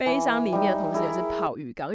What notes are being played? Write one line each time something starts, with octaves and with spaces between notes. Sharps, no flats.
E3 G#5
G3 D#4
E4 G#4 A#4